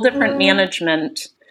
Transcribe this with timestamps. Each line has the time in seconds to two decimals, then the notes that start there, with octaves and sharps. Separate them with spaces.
0.12 C#4